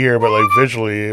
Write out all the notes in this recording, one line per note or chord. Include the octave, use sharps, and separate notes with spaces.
A#5
C6
D6
D6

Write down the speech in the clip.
here, but like visually,